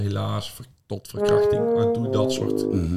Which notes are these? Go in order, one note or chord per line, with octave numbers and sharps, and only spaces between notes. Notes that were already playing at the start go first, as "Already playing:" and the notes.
G#3
A#3
C3
G#1